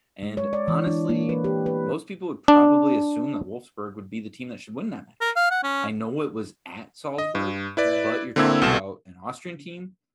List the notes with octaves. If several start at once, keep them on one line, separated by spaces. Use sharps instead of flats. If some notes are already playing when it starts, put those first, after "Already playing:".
G#3
C#5
D5
E3
D4
A#3
B4
G4
B4
D4
A#4
F5
F#5
C#4
D#5
G2
E4 B4 D5
D3 A#3 C4 E4 E6 G#6
C2 B2 A4 E7